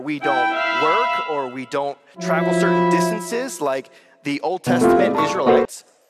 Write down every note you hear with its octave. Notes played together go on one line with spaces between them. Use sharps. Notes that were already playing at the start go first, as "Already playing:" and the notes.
E4 G5
E5 F5 B5
F3 F#3 E4
B2 B3
A3 C4 E4 F4 G4 F5
G#3 D5
A5 C#6
A#3 F#4 A4 B4 C5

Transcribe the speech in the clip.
we don't work or we don't travel certain distances like the Old Testament Israelites,